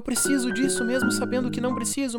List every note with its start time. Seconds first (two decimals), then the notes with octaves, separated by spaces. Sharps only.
0.16 F6
0.25 F#3 F#6
0.50 G6
0.63 F#3
0.76 F#6
0.94 F#6
1.02 G#2 F6
1.40 D#3
1.71 C6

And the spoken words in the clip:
preciso disso mesmo sabendo que não preciso,